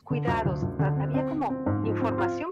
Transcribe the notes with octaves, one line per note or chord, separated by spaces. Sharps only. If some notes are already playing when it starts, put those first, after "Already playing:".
D3
D2
D2
D2
D3
C4
C4
C4
C4
G#2
F3
C4
F4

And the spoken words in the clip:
cuidados, había como información,